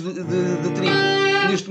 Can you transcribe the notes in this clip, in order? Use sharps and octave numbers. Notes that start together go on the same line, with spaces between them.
A#2 D3
G4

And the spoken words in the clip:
de, de, de, trinco, neste